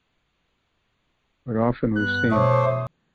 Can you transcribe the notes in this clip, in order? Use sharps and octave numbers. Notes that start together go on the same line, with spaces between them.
G2 B3 F#6
F#2 B2 E3 A3 C5 C#5 D6 D#6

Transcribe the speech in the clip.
But often we've seen